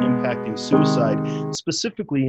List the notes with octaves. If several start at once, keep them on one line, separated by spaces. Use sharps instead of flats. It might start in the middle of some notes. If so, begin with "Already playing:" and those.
Already playing: B2 G#3 B3
C3 D#3 G#3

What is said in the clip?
impacting suicide, specifically